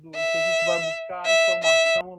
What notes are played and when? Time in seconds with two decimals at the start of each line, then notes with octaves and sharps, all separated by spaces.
0.15 E5
1.26 E5
1.63 E5